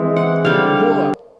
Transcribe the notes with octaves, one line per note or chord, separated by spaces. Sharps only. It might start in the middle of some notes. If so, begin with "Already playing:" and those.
Already playing: E3 G#3 C4
F#5
D3 G3 C4 F5